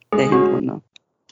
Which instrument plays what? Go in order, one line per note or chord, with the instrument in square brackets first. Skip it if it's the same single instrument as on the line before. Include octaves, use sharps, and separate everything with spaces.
[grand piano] G#3 [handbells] G#4
[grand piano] C#4 [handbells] F#4